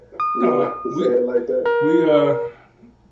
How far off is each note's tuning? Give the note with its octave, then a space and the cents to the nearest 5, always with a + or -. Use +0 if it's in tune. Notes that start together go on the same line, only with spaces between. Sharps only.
D#6 -30
A#4 +25